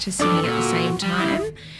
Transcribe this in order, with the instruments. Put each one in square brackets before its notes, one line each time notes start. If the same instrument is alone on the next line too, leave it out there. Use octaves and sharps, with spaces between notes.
[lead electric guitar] F2 [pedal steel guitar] D4 D5 D6 [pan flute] A4
[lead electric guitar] A#2 [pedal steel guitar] F4 F#4
[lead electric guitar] G3
[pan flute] E4 [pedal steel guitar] E5 D#6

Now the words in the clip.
to Sydney at the same time.